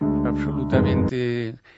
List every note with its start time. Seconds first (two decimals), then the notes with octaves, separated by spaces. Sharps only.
0.01 D2 D3 G#3
0.72 G1 F2 D#3 G#3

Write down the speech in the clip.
absolutamente